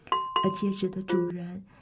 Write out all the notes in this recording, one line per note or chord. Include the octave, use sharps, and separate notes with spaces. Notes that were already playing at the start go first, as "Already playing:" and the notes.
C6
C6
F4 G#4 C5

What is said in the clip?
而戒指的主人。